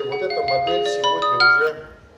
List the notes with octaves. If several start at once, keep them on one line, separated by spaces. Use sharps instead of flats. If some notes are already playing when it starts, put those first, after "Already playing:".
Already playing: G#4
F#5
F5
F5
G#4
D5
D5 B5
D5 D#6
F#5 F6